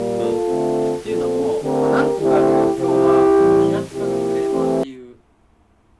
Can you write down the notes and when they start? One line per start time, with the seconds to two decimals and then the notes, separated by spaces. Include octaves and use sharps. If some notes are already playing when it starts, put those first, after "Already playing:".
Already playing: A#2 G3 A#3
0.17 F4 A4
0.47 D3 A3 C4
1.04 A#2 F3 C4 F4 A4
1.62 D3 A3 C4 G4 A#4
2.20 D3 A3 C4 E4 G4
2.77 C3 F3 C4 E4 G4
3.36 A2 E3 G3 C4
3.93 C3 F3 A#3 E4 G4
4.51 E3 A3 C4